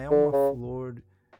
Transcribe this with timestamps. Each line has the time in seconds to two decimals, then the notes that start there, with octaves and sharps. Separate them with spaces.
0.11 D3
0.33 C#3